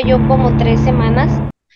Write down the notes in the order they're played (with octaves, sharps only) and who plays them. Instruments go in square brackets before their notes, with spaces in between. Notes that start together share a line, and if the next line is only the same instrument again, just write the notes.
[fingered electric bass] G#1 C#2 A2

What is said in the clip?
yo como tres semanas